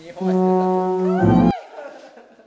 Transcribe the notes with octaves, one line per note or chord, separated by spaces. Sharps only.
F#3
B1 A2 F3